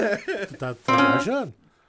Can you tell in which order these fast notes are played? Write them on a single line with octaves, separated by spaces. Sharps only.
C4 A#2 C#4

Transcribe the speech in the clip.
Tu tá, tu tá viajando?